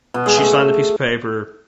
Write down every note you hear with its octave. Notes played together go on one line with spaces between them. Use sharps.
B2
G#3
A3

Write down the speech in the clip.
She signed the piece of paper.